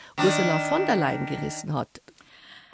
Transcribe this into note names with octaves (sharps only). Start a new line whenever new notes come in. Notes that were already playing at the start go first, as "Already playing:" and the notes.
D#3 D4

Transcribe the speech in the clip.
Ursula von der Leyen gerissen hat.